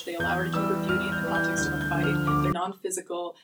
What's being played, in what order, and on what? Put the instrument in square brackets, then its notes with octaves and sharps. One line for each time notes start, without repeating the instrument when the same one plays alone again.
[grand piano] E2 G6
E3 G3 E6
E2 F6
G6
E3 G3
G6
D2 G6
G6
D3 F3
F6
D2 D6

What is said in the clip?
They allow her to keep her beauty in the context of a fight. They're non-physical.